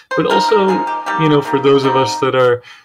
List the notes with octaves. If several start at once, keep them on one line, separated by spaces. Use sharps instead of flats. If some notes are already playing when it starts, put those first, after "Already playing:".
C5
F3 G#3 D#4 A#4
A#4
F3 G#3 D#4 G#4
G4
G3 A#3 D#4 G4
G3 A#3 D#4
D3 G3 C4 D#4